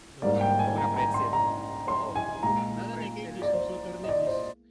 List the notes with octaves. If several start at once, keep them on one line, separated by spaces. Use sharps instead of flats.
G#2 G3 A#3 D5
G5
G#5
A#5
A#5
C6
A#5
C6
G#5
A#2 G#3 A#5
D5
C5
D#5
D5
C5